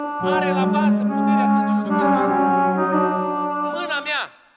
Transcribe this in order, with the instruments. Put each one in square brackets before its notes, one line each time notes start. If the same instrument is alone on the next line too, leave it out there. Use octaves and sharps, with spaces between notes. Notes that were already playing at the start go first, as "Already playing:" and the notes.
Already playing: [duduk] D4
[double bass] F#3
G#3
[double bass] G#3 [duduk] C#4
[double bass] G3 [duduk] D4
[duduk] C#4
C4
[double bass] F#3 [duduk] C#4
[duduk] D#4
D4